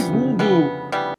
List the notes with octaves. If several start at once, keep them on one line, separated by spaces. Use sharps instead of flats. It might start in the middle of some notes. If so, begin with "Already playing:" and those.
Already playing: E3 F3 G3 B3
D3
C#3
E3 G3 B3
E3 G3 B3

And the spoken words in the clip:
o segundo.